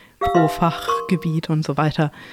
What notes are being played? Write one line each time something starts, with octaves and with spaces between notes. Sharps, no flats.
G4 F5 E6
D#4 B4 E5 F5 C6
A#4 C6 C#6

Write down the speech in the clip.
pro Fachgebiet und so weiter,